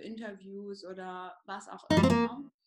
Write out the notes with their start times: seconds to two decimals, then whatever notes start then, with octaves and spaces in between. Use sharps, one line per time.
1.90 D#4
1.97 G3
2.03 C4
2.10 A#3